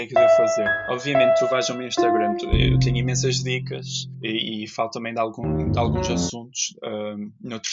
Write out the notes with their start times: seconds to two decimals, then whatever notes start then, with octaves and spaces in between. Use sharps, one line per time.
0.16 E5
0.66 G#6
1.15 E5
1.97 F4
2.53 C3 F3
5.43 D#2
5.65 G1
5.84 D2
5.95 F#3
6.09 F2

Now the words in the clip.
é que eu devo fazer? Obviamente, tu vais ao meu Instagram, eu tenho imensas dicas e, e falo também de, algum, de alguns assuntos um, noutro